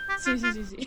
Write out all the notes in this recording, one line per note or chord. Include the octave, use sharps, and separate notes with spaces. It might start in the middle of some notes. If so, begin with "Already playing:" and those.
Already playing: G6
G4
F4
F4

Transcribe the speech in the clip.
Sí, sí, sí, sí.